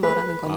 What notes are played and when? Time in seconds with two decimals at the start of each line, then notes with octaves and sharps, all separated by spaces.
0.03 B4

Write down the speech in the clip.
말하는 거는